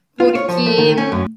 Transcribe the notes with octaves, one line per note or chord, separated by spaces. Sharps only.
F4
C#5
F3
A3
D#3
C#4
F#2